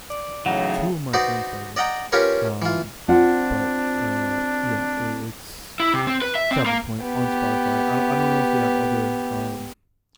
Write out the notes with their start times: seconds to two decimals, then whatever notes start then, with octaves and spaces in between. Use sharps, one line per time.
0.10 D5
0.46 A2 C#3 E3 F#3 D#4 F#5
1.13 D#4 F#4 B4 C5 D5
1.76 D5 D#5 F#5 G5 A#5
2.12 C#4 F4 G4 A#4 B4 C#5
2.62 E3 F4
3.08 C4 D4 F4 F#5
5.80 E4
5.94 C3
6.07 C4
6.22 B4
6.35 E5
6.51 C4
6.66 A#3
7.01 B3 G4